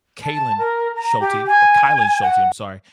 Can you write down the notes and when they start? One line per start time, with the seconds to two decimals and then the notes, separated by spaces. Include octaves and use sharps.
0.23 A5
0.58 A#4
0.96 A#5
1.20 G4
1.47 G#5
2.22 F#5